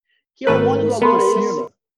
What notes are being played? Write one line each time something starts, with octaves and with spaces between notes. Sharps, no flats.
G#1 A3 A#4 B4
B3 A#4 B5 C6